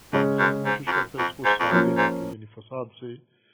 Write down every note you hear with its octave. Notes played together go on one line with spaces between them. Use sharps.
F2 C#3 G#3 C#4
F#2
G#2
F2
F#2
F2
G#2
F2
F#2 F3 A#3 C#4
G#2